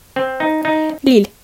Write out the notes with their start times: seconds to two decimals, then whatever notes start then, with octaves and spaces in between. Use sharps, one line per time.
0.16 C4
0.40 D#4
0.65 D#4